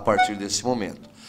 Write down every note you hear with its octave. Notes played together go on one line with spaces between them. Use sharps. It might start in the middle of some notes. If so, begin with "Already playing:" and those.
F#5